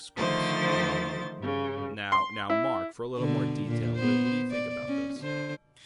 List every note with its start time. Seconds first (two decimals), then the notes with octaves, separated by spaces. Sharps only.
0.17 D3 D#3 F3 A3 C5 A6
1.39 G2 C#3
2.12 C6
2.50 E4
3.18 B2 D3
3.66 A#2
3.96 B3 C5
4.51 D5
4.88 C#4
5.20 D3 C5